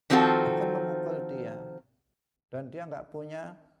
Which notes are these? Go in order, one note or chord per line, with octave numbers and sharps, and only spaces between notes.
D#3 F3 C4 F4 F#4 A4